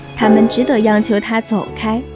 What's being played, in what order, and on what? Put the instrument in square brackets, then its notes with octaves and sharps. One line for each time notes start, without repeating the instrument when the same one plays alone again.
[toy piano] C#4 D4 G4 A4 C5 D#5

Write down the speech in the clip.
他们只得央求他走开，